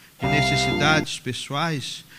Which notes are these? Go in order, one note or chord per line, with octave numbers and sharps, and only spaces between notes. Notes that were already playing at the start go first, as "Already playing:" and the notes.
C2 C3 G3 C4 G4 F5
G2 F3 A#3 D4 F4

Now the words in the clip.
de necessidades pessoais,